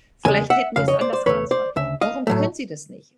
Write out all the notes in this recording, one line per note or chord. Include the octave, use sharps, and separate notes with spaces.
E2 C#3 G#3 G#5
E5 F#5
F2 C#3 F5
C#5 D#5
C5 D5
C5 D5
E2 C3 A3 B4 C#5
C5 D5
D2 C#3 E5
D#5 F5
A2 F#3 A3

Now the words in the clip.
Vielleicht hätten wir es anders machen sollen. Warum können Sie das nicht?